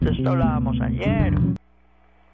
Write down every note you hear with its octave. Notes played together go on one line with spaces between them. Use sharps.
E1 A#1 E2
C3
C#2 B2 A3 B3
E1 G2 C#3
F#1 C#2 F#2 D3
A#2 E3 F#3 C#4